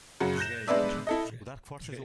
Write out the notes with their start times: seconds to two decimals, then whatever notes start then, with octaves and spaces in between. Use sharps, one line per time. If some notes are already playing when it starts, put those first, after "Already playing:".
0.20 F#2 C#3 F#4
0.37 F#6 G6 A#6 E7
0.67 G#3 B3 D4 B4 D5 E5
1.07 E4 A4 D#5